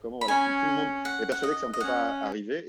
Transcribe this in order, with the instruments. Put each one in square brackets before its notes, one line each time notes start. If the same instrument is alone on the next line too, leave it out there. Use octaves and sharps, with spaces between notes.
[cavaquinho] B5
[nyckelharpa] C#4 [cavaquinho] G#5
[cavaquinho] F#5
F#5
D#5
D#5
[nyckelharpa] C#4 [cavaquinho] F#5